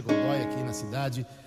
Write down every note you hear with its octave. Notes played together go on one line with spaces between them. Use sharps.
G#3 C#4 D#4